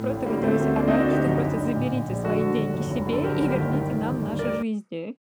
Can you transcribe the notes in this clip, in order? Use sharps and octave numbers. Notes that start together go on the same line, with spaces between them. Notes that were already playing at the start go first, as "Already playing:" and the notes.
Already playing: A2 A3 C4
A1
D3 G3 A#3
D3 A3 C4
D2 A3 C4
D3 A#3 D4
D3 C4 D#4
D4 F#4
D2 D#4 G4
F#2
F#1
D3
A#2
A#2
A#1
D3 F#4 A4
D3
D#2
F#2
F#1
D3
A4
F#2 G4 A#4
G1
G4 A#4
D#3
D#3
D#3
D#2
G2
A#4 D5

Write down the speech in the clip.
просто хотелось орать, что просто заберите свои деньги себе и верните нам наши жизни.